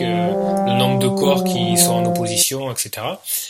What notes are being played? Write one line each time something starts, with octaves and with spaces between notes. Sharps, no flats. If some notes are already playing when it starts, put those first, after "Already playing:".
Already playing: F3
G3
F#3
F3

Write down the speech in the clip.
le nombre de corps qui sont en opposition, etc.